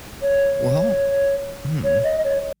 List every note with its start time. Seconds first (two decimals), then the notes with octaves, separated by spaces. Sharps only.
0.22 C#5
1.84 C#5
2.04 D#5
2.24 C#5